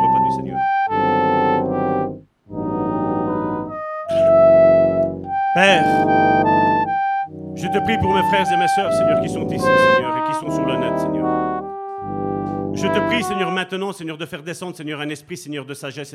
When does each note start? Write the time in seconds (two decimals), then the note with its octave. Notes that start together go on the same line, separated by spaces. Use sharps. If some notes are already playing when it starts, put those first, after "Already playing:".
Already playing: C2 C3 F#3 A5
0.50 G5
0.90 G1 G2 D#3 F#3 C4 A4
1.69 G4
2.49 A1 G2 F#3 B3 D#4
2.88 G4
3.28 B4
3.67 D#5
4.07 F#1 F#2 E3 E5
5.26 G5
5.65 G1 G2 E3 A3 D#4 G5
6.05 G5
6.45 A5
6.85 G5
7.25 F#2 D#3 F#3
7.64 G5
8.04 A5
8.44 G5
8.83 A1 G2 F#3 B3 E5
9.62 C5
10.02 D#4
10.42 D#2 D#3 G3 C4 D#4 E4
11.22 F#4
11.61 G4
12.01 G1 G2 E3
12.80 E4
13.20 F#4